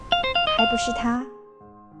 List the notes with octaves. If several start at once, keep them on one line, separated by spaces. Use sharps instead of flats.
F5
C5
F5
D#5
F5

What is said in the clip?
还不是他？